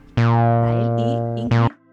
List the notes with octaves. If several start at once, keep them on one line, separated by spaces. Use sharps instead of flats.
A#2
A#2